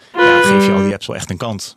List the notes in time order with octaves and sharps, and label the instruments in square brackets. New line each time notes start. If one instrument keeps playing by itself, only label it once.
[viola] F4 B4
G3